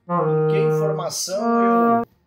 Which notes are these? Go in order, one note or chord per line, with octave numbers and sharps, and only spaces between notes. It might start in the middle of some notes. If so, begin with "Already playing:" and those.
F3
D#3
A#3